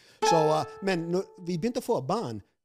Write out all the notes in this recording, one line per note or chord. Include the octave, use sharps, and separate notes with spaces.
A4 G#5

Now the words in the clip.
Så, uh, men når vi begynte å få barn,